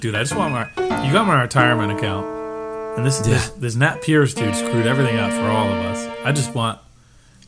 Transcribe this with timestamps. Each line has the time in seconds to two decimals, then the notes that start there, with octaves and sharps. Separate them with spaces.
0.15 G#6
0.31 D2
0.47 D#7
0.77 F#4
0.90 A#1
1.59 A3 D#4
3.95 B4
4.37 A#3 A#4 D5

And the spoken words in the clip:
dude, I just want my. You got my retirement account, and this Yeah. this, this Nat Pearce dude screwed everything up for all of us. I just want